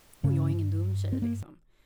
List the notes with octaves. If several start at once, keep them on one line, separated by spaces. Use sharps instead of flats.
G2 C#3 C#4
C4
A#3